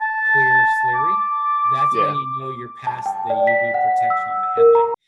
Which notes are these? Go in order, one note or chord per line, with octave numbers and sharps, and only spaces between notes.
A5
D6
A5
G5
D5
B6
F#5
E6
A#4
A#5